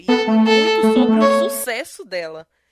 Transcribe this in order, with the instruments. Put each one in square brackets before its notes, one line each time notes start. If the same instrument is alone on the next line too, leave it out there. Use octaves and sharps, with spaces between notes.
[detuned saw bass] B3 [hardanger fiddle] A4
[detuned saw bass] A3
[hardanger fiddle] A4
[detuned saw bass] A3
B3
A3
[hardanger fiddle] C#5